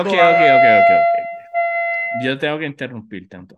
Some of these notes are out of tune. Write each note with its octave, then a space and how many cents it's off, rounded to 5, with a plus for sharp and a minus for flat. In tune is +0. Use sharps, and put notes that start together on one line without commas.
F5 -35
F5 -40